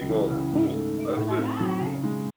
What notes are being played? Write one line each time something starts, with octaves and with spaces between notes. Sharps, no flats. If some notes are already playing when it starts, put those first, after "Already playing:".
Already playing: C#2 F#3
E3
C#3
G#2
A3
D#3
A2
C4
F#3
C#3
G#3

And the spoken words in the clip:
He gonna boom. He That's be like, it. alright,